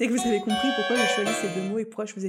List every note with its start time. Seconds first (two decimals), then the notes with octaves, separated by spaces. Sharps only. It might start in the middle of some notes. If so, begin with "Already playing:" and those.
0.18 F#4
0.50 C#5 F#5 G5
0.96 B4 D5 F#5
1.26 D#3 F4 E5